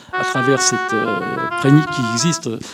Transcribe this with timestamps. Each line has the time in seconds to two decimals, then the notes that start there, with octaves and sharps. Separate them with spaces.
0.13 F#4
0.35 G4
0.57 F#4
0.72 F#4
0.89 G4
1.05 F4
1.21 F#4
1.37 E4
1.51 F4
1.64 F#4
1.86 F4
2.02 F4
2.19 E4